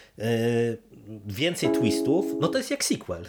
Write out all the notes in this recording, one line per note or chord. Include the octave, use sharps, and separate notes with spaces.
C#4 E4 G#4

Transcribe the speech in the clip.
e, więcej twistów, no to jest jak sequel.